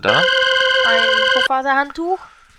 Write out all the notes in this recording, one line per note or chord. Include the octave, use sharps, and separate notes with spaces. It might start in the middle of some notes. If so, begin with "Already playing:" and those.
C5 F#6 G6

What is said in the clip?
da? Ein Mikrofaserhandtuch.